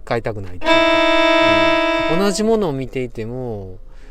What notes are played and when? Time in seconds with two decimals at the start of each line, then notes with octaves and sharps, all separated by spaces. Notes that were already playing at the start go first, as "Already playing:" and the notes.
0.63 D#4 E4